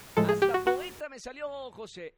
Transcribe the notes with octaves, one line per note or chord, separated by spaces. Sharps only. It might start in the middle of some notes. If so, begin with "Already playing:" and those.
A2 F3 G#3 A4
G#4
G4
F#4
F#4